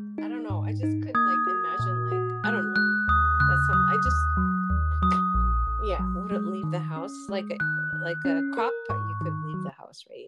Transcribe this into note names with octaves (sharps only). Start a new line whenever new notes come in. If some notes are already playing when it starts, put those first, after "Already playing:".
Already playing: G#3
D#4
G#2
D#4
A#3 D#6 G#6
F#4
A#2
F#4
G#3 F#6
G#3 F#6
D#2 D#6
C#3 F#6
F#3 D#6
D#2
F#3
D#2
F#3 D#6
A#1
A#1
F#3
G#3
D#3
C#4
G#3
D#3 F#6
D#3
C#4
A#4
G#2 C#6
D#3
F#3